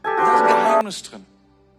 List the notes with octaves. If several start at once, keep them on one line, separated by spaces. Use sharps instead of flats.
G4 A4 G#5
F#4 G4 C5
C#4 D4 B4
G3 A#3 A#4
A3 G#4